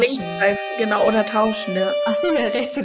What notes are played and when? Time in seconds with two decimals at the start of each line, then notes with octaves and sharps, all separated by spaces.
0.15 G4 D#5
1.62 D5